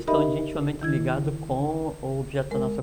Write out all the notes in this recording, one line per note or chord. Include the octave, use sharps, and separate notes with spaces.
D#4 G4 A#4 D#5 E5 B5
D#3 E4 G#6
G#3 A#4